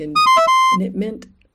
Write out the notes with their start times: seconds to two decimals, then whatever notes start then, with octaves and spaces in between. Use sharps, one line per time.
0.16 D#6
0.26 C6
0.37 E5
0.48 C6